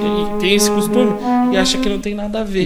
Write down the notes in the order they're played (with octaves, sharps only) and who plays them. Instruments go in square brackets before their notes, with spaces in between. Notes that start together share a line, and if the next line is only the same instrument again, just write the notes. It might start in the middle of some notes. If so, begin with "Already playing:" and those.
Already playing: [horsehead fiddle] G#3
G#3
G#3
B3
C4